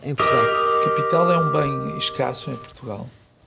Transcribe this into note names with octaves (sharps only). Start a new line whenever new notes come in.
G4 A#4 D#5 D#6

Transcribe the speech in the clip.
em Portugal? Capital é um bem escasso em Portugal.